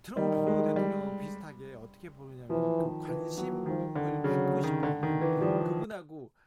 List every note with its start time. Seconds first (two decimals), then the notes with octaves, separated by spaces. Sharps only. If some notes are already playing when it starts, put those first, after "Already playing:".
0.17 D#3 G3
0.47 G#3
0.76 G3
2.50 E3 F3
2.79 D#3
3.08 E3
3.38 F#3
3.66 D#3 F3
3.96 D3
4.24 C#3 F#3
4.64 D#3
4.83 D3
5.03 D#3
5.21 E3
5.41 F3 G3